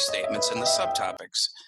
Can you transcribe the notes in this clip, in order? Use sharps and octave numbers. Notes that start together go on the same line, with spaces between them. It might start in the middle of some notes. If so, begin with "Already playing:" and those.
Already playing: C#5
D#5
E5
B4
D#5 G5
E5
G5
G5